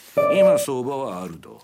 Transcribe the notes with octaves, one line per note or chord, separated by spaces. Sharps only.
D5